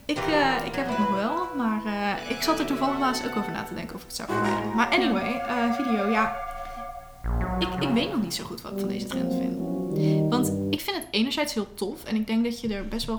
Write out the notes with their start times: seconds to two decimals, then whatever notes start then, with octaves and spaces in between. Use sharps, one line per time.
0.16 E3 F4 G4 A#4
0.74 F#3
0.88 E4 B4
2.13 D3 F#3 B3 E5 G#5 D6 F#6
2.78 A4 F#5
3.34 E3 G4
4.28 A2 G#3 F#4 C5
4.43 A#5
4.80 C#5 F5 F#5 D6
7.24 A#1
7.41 F#3
7.62 F#3
7.78 C#3
8.69 B2 G3
9.10 F3 F#3 A#3 C4
9.56 F3 F#3 B3 C#4 E4 F#4
9.88 D#3 G3
10.31 G2